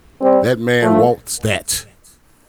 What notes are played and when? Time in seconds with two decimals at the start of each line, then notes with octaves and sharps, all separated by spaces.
0.21 G3 C4
0.82 F3 A3